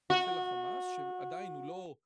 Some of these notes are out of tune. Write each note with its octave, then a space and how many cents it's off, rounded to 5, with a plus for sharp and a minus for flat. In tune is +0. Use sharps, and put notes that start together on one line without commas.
F#4 -25